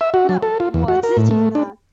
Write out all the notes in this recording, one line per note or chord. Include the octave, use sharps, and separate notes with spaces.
E5
F#4
F#3
A4
F4
E2
F#4
A#4
A2
A3
D4